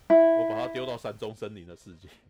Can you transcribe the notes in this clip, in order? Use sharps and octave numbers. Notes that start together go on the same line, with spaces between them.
E4